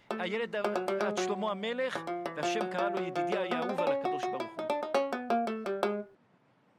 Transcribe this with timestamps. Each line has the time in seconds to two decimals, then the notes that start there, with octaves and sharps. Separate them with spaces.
0.11 A3
0.64 G#3
0.76 F#3
0.88 G3
1.01 G#3
1.17 F#3
1.95 E3
2.07 F3
2.26 E3
2.43 F3
2.61 F#3
2.78 F3
2.97 F#3
3.16 F3
3.32 F#3
3.51 B3
3.62 B3
3.69 C4
3.78 D4
3.87 C#4
4.05 F#4
4.23 F#4
4.40 E4
4.59 D#4
4.70 D4
4.83 D#4
4.94 C#4
5.13 B3
5.30 A#3
5.47 A3
5.66 G3
5.83 G#3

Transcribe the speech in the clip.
הילד עד שלמה המלך, והשם קרא לו ידידיה היה אהוב על הקדוש ברוך הוא.